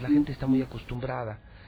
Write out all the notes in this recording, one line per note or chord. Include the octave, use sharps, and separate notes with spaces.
D4
C4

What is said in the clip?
La gente está muy acostumbrada